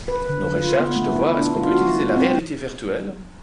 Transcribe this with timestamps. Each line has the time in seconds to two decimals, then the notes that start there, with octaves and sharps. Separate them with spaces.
0.08 B4
0.29 D3
0.56 F4
0.80 B3
0.96 A3
1.16 E4
1.38 D4
1.57 F4
1.72 F#4
1.94 G3
2.16 C4